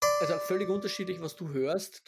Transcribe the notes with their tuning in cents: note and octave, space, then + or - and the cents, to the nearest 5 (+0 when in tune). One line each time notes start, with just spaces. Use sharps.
D5 +0 C6 -45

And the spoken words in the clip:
also völlig unterschiedlich, was du hörst.